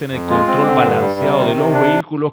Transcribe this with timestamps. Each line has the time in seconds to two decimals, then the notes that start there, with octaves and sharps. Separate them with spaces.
0.11 F2
0.29 G#3 F4
0.47 C4
0.65 D3
0.83 G2
1.01 G3
1.20 C3
1.38 D#3
1.56 C3
1.73 D4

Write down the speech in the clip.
en el control balanceado de los vehículos